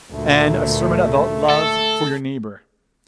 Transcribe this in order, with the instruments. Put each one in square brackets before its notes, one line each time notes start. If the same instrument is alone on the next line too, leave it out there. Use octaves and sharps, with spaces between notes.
[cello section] D2 A#2 [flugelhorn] A3
[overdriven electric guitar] A4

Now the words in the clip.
and a sermon about love for your neighbor.